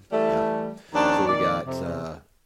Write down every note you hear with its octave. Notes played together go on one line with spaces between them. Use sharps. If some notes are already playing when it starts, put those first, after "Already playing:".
E3 G3 A3
D#2 F3 C#4 D4
A#2 D#3 D5
F2 C3